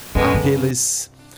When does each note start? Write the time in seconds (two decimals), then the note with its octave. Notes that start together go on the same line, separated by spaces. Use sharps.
0.15 F#2 D3 G#3 B3 D4
0.24 C#4
0.34 D3
0.44 C#3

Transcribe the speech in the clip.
Aqueles